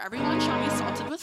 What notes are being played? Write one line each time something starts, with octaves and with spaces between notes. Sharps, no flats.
G1 C#3 G#3 A3 B3 D#4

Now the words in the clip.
everyone shall be salted with